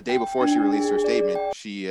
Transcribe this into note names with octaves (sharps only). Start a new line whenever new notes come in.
G5
D4
G#4
D5
G5